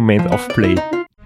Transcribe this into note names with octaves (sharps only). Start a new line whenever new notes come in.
F3
B3
D5
E4
D#4
F4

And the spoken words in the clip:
Moment auf Play.